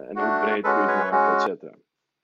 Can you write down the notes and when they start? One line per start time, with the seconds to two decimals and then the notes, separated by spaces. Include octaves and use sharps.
0.16 A3 D4 F#4
0.64 G#3 C#4 F#4 A4 B4
0.87 B4 C#5
1.11 G#3 C#4 F#4